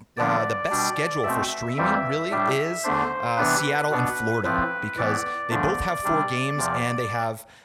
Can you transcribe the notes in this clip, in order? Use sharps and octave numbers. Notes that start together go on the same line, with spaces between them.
D3 F3 B3 D4 D5
B2 G3 D4
B2 A3 C4 E5
F2 E3 G3 C4 E5
A2 G3 D4
E2 D3 A3 D4 C5
C3 E3 B3 D4 B4
B2 B3 D4
A2 F3 C4 B4
A2 E3 B3 D5
E2 D3 F3 A3 D4
C3 G3 D4
E2 C3 F3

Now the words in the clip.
uh, the best schedule for streaming really is uh, Seattle and Florida because they both have four games and they have